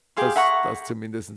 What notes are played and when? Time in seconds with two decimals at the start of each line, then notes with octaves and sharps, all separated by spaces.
0.17 G4 G#4 F5 C6
0.36 E5 F#5 A#5 C#6